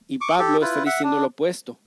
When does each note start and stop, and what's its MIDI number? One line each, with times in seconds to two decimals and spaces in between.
0.21 0.36 85
0.21 0.36 86
0.39 0.57 67
0.39 0.57 69
0.62 0.84 64
0.62 0.84 65
0.62 0.84 71
0.86 1.02 76
0.86 1.02 78
1.03 1.25 62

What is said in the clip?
Y Pablo está diciendo lo opuesto.